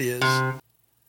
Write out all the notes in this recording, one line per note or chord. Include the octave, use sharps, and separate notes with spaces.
C3